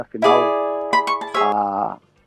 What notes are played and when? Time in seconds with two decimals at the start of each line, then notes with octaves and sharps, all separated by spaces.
0.22 E4 G#4 D5
0.93 B5
1.07 C#6
1.21 A5
1.34 G#4 C#5 E5